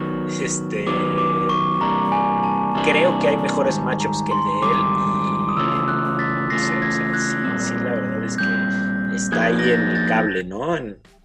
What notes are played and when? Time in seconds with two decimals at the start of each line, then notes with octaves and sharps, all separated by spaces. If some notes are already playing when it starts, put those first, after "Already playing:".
Already playing: D#3 F#3 B3 C#6
0.87 D#3 F#3 B3 D6
1.18 D6
1.49 C#6
1.80 C3 E3 G3 A#3 D4 A#5
2.12 G#5
2.43 A5
2.75 C3 E3 G3 A#3 D4
3.68 G#2 D#3 G3 A5
4.00 A#5
4.31 C6
4.62 G#2 D#3 G3 D6
5.49 D#6
5.57 C#3 E3 A3 C#4 F4 E6
5.88 F#6
6.19 A6 B6
6.50 C#3 E3 A3 C#4 F4 A#6 C7
6.82 G#6 A#6
7.13 F#6 G#6
7.44 A#2 G3 C4
8.38 A#2 G3 C4 G6
9.32 F3 A#3 D#4 G#4 B4 F#6 G#6
9.59 A#6
9.64 G6 A6
9.95 G6 A6